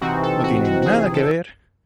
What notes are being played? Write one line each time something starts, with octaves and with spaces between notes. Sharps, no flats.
C3 E3 C4 D#4 F#4
A4
F#4
F#4
F#4
G#4
A4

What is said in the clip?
No tiene nada que ver